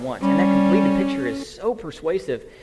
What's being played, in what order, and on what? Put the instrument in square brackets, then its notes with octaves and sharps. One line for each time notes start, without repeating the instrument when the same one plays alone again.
[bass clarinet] G3 [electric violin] C#4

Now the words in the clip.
wants. And that completed picture is so persuasive